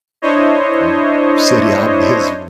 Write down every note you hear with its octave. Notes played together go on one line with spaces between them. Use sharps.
D4 E4 C5 C#5 D#5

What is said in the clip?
Um cereal mesmo,